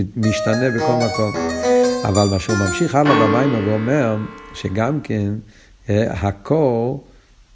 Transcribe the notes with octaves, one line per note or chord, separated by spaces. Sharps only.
D#5
G#5
D#3
F#5
C#6
E2
D#5
B3
C5
D6
F4
F5
C2 D3 D#3 D4 C#6